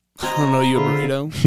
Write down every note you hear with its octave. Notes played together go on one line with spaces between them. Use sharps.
C4 D#5 G#5 A#5
D3 F4 G#4 E5 B5